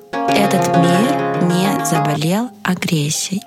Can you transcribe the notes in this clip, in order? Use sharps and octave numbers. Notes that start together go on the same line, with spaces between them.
A#3 C#4
C#3 C#4
C#3 C4
F3
C#3 C#4
C4
G#3 C#4
C#3 C4
G#3
D#3
A#3
D#3 C#4
A#3
G#3 G#4